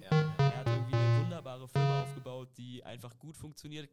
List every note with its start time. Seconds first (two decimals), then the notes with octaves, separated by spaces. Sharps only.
0.12 D#3
0.39 C#3
0.66 A#2
0.94 A#2
1.76 C#3